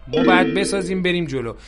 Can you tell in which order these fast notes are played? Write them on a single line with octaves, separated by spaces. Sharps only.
A#4 C4 B3 E4 A4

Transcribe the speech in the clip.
ما باید بسازیم بریم جلو.